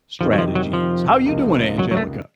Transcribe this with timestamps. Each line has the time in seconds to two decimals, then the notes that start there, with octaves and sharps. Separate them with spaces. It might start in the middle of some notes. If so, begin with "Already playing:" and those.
0.21 F2 C3 D#3 F3
0.33 F#3
0.38 F3
0.55 F#3
0.73 F3
1.26 C#2 C3 F3 A#3 D#4
1.79 F#3
1.91 F#3
1.97 A3